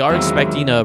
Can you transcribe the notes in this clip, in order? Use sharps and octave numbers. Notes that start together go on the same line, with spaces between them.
E2 D#3 F#3 G#3 C4 C#5 E5 F5